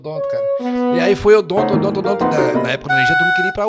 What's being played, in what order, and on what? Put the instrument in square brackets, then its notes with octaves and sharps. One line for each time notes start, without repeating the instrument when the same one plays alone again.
[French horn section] C#5
B3
[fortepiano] C#3 A3 C#4 D#4 C5 F#5
D#2 G#2 D#3 E3
G4 A#4 F5
A#1 C4 D#4 B4 F#5 C6
D4 D#4 F#4 G4 A4 C5
C3 A#3 D#5 B5
[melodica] F#5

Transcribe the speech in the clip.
odonto, cara. E aí foi odonto, odonto, odonto. Da, na época da energia, todo mundo queria ir pra